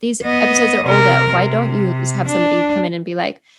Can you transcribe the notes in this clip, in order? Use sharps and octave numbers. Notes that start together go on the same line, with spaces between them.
B3 D#5
C3 A#4
C3
D4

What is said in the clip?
These episodes are older. Why don't you just have somebody come in and be like